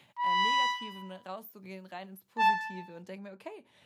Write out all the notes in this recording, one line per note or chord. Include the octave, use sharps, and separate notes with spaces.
B5
A5